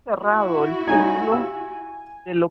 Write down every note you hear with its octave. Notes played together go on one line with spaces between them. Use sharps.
E4 F#4
G3 C#4 D#4 G#5
G4 F5 E6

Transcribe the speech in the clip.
cerrado el círculo de lo